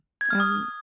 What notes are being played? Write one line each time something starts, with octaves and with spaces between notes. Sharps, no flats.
G#6
F6
D#6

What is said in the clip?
嗯，